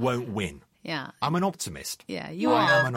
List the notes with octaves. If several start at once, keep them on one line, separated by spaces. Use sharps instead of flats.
D#4
D5 G#6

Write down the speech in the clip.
won't win. Yeah. I'm an optimist. Yeah, you I are.